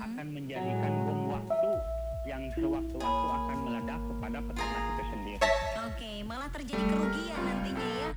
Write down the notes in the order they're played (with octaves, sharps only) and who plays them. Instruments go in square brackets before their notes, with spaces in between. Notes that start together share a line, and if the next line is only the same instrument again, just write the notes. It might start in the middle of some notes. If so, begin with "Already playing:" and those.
[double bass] A2 G#3 [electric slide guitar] F#3
[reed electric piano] E5
E4
[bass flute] A#3 [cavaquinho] G#4 [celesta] C#5 B5
[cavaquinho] F4 G#4 A#5
[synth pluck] C#5 E5 A5 A#6 B6
[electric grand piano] G3 A3
A#4
C#2 G3 F4
B1 A4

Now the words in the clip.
akan menjadikan bom waktu yang sewaktu-waktu akan meledak kepada peternak itu sendiri. Oke, malah terjadi kerugian nantinya ya